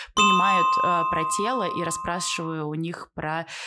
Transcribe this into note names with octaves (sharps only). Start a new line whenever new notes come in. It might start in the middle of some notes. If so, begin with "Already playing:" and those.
C6 D#6 E7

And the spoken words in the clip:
понимают про тело, и расспрашиваю у них про